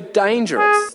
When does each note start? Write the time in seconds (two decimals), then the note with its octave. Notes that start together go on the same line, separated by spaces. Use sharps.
0.57 G#4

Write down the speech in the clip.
dangerous.